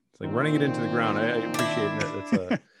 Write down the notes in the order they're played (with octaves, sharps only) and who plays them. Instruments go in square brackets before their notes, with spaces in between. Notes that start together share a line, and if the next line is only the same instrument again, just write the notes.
[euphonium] A#2 [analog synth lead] D#3 [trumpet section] C4
[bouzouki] D4 E4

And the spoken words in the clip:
It's like running it into the ground. I, I appreciate that. That's a,